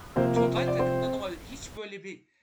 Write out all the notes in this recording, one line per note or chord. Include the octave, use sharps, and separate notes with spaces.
C3 F3 A#3 C4 C5
A#3 A#4
C5
D5
C4 C5